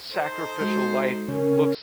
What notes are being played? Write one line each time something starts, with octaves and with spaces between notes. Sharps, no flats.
D#4 A4 C5
G#3 F#4
C#3 C#4 A#4